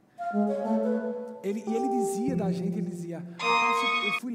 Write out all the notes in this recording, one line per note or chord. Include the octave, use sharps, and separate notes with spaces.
F5
G#3
C#5
A3
B4
G4
F3
A#3 C6 D#6
C#6 D#6